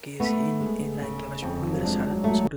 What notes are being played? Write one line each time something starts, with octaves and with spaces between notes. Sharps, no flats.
A3 B3
G#3
C#3
F2
F3
F#3
G#3 D4
F#3
F#3 A3